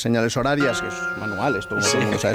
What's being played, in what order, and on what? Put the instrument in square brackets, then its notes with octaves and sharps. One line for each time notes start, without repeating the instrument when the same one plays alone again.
[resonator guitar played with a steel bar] F3 F#3 [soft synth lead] F6
[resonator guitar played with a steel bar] A#3 G#4 C#5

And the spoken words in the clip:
señales horarias, que es manual, esto como todo el mundo sabe,